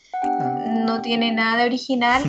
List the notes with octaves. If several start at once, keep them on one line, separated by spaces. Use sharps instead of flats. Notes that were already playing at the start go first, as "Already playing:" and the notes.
F#5
B3 D4 G4 G5